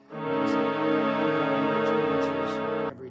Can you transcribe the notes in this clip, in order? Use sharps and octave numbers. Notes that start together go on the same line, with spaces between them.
D#3 A3 C#4 D#4